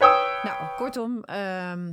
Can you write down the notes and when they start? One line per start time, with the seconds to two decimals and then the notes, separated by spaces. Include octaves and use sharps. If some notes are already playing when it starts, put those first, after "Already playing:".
0.01 B4 C#5 G5 D#6 E6